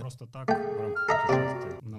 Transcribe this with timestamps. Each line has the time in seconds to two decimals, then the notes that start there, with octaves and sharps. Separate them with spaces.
0.48 A3 G#4 G5
0.96 F6
1.09 A4 D#5 E5 A#5
1.29 C3 C4 D5
1.54 F#4